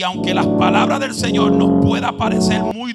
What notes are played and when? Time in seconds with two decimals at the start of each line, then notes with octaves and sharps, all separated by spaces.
0.13 A1 A2 F#3 A3 D4
1.16 F#1 F#2 C#3 F3 G#3
2.20 B1 A2 F#3 A3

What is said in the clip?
aunque las palabras del Señor nos pueda parecer muy